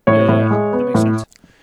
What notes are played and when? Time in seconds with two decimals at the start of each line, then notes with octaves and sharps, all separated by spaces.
0.07 A2 C#5
0.29 A2
0.51 G#3
0.73 B3
0.94 A2